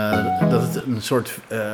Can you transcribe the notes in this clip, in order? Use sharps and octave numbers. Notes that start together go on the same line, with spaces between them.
F#2 F#5
E3 G#3